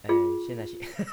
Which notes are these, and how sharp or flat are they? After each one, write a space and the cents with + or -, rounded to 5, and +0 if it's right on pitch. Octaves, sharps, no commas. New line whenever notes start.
F4 +0 G#4 +0